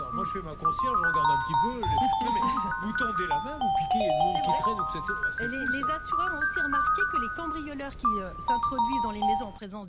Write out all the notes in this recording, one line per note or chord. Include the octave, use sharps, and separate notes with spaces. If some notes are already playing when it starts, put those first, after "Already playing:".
Already playing: D6 D#6
D6
C6
D#6
F#6
C6
A#5
A#5
A5
G5
A5
A#5
C6
D#6
F#6
F#6
D#6
D#6
A5
G5
G5
F#5
D#5
F#5
G5
G5
A#5
C6
D#6
F#6
F#6
G6
F#6
D#6
D6
F#6
G6
F#6
D6
D#6
F#6
D#6
D6
A#5
D6
A#5
A#5
G5